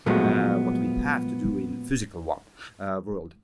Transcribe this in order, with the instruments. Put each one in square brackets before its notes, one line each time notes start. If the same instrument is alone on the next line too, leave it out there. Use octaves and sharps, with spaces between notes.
[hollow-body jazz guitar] A#2 F3 F#3 G#3 A3 B3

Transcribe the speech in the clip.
Uh, what we have to do in physical one uh, world.